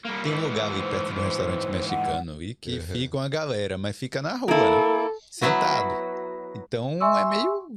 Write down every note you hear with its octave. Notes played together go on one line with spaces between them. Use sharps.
G3 A#3
G#2 E3
C5
C5
F#5
A#3 E4 A4
F#3 B3 E4 F#4
E5 G#5 C6 C#6 E6